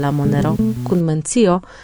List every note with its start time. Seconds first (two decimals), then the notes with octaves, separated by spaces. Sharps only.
0.24 B2 G#3
0.38 B2 G3
0.49 G#3
0.59 B2 A3
0.76 B2